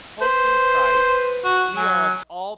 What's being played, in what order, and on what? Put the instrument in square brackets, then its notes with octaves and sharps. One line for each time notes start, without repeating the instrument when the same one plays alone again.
[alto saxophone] B4 [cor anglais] C5
[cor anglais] F#4
[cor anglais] F#3 [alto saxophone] G#5